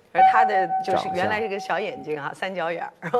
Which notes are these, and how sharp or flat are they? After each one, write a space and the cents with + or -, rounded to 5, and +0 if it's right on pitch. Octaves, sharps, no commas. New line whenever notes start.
F#5 +35